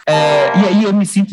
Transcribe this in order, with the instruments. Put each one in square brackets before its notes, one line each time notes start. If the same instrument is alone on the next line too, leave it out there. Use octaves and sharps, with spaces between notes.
[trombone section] C3 G3 A#3 [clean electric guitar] A5